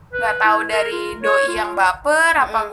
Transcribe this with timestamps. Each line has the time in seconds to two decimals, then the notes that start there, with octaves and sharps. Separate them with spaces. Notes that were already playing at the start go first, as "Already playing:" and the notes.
0.13 B4
0.44 E4
0.72 A#4
0.92 F4
1.23 C#5
1.48 F4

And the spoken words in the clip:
nggak tahu dari doi yang baper apa Mm-mm.